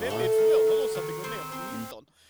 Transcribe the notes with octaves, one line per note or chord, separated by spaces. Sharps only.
A3 A4
D#3
F#3
D#3
C4 C5
C4